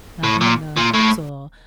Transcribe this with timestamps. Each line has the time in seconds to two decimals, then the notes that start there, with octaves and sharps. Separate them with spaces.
0.24 A2
0.41 A#2
0.76 A#2
0.93 A2